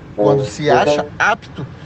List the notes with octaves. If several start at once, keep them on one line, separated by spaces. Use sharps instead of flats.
G#2
B2
D3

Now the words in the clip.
quando se acha apto,